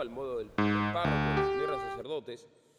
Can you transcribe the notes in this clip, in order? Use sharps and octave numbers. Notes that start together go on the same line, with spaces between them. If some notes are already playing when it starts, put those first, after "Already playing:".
G#2
D2
G4